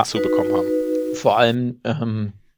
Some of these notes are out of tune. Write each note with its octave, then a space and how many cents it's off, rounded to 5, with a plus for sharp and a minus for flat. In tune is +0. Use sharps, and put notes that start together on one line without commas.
D#4 +0 F#4 -15 B4 +0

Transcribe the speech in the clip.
dazu bekommen haben. Vor allem ähm,